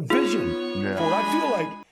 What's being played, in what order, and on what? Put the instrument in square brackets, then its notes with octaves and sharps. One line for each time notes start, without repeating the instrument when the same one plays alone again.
[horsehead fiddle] B3 [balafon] D#4 G#4 [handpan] F4 [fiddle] C#5
[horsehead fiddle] G#3 D4 [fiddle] G#5 B5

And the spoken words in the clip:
vision Yeah. for it. I feel like,